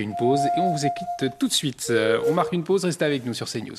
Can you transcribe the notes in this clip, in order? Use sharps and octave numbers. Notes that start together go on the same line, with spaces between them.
F5
A#4